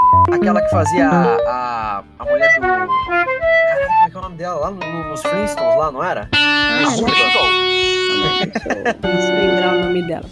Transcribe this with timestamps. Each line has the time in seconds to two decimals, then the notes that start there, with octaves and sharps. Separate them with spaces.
0.13 F#2
0.28 F4
0.42 G#3
0.56 D#5
0.72 G2
0.86 A5
0.98 C#4
1.12 F3
1.24 A#4
1.39 D5
2.25 D5
2.39 E5
2.60 F#4
2.87 C6
3.08 F4
3.26 C5
3.39 E5
3.75 C#5
3.88 A5
4.81 D#4
5.25 D4
5.57 E4
6.34 D4
7.08 F#4
9.04 F#3 D4 F4 F#5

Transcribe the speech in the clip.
Aquela que fazia a, a, a mulher do. Caralho, como é que é o nome dela? Lá no- no- nos Flintstones, lá, não era? Ah, Os. Pringles. deixa eu Não sei. lembrar o nome dela.